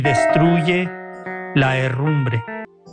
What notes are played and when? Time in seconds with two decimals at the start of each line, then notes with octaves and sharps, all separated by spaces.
0.05 D#4 F5
0.17 E5
0.29 D#5 F5
0.45 F#3
0.85 F#3
1.26 F#3
1.67 A#4
2.07 A#4
2.48 A3